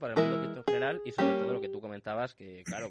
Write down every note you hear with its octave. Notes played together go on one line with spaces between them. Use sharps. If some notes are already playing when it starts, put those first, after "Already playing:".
E3 G#3 E4 A#4
G#4
G3 A#3 C#4 G4